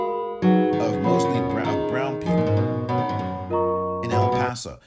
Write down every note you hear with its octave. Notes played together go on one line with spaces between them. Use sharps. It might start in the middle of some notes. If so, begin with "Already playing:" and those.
Already playing: G#3 F#4 A#4 F5 B5
F#3 D#4 G#4 B4 F#5
D#3
B2
C#3
F3 F4 A#4 C#5 F#5 B5
C#3
C#3
B2
C#3
D#3 G#4 D#5 A#5
F3 D#4 A#4 D#5 G#5
A#2
G#2
B2
B2 C#5 F#5 B5
D#3
G#2
F#2
F4 A#4 D#5 A#5 C#6
G#2 F#4 B4 F#5 B5
A#2
B2